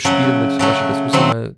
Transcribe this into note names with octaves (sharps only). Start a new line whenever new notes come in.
C#3 F#3 A3
C#3 F#3 A3
D#3 F#3 A3 C4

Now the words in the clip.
Spiel mit Rashida Susi mal